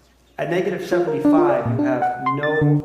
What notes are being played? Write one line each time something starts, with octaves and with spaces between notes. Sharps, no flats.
F4
A#4
D4
F4
D5
A#2
D4
F#5
C6
A6
D3